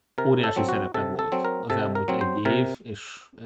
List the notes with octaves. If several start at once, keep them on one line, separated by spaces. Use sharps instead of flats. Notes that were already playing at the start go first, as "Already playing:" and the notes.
C3 A#4
A4
F#3 C4
F#4
C3 A4
A4
F#3 C4
A#4
C3 A4
A#4
F#3 C4
C5
C3 A#4